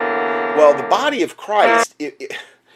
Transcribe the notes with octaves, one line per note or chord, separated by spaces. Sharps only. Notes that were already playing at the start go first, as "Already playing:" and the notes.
Already playing: E2 D3 F#3 A#3
C#3 E3 A#3